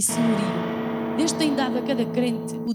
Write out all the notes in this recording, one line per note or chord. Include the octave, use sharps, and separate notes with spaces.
E3 A3 A#3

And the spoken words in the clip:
senhorio. Deus tem dado a cada crente o